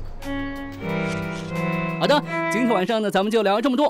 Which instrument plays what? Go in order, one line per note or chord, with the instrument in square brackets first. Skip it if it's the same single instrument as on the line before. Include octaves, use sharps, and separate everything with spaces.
[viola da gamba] C#4
E3 G3 A#4
E3 F#3 C5
E4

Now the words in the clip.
好的，今天晚上呢，咱们就聊这么多。